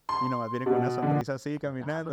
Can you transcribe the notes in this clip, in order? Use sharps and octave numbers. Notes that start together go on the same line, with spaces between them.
C6
B2
D3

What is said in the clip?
Y nomás viene con una sonrisa así caminando.